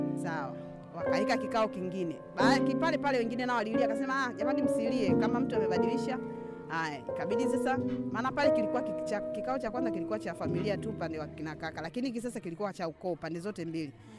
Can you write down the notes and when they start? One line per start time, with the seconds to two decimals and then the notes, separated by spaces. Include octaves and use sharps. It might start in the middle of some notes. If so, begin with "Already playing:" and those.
Already playing: D3 F3 G#3 C4 D4 D5
1.00 C#5
1.06 C4 C5
2.40 D3 G3 A#3 C4 C#4 C5
3.74 C#4 C#5
4.41 D4 D5
4.63 C#4 C#5
4.86 C4 C5
5.08 F2 D3 F3 A3 A#3 D4 A#4
5.53 A4
5.75 A#3 A#4
7.09 C5
7.20 B4
7.31 A#4
7.42 B3 B4
7.76 B2 G3 C4
8.43 D#4 D#5
9.77 E4 E5
10.44 E2 C3 D#3 G3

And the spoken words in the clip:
Sawa, wakaika kikao kingine pale pale, wengine nao walilia, akasema ah, jamani msilie, kama mtu amebadilisha. Haya, ikabidi sasa, maana pale kilikuwa kicha, kikao cha kwanza kilikuwa cha familia tu upande wa kina kaka, lakini hiki sasa kilikuwa cha ukoo pande zote mbili,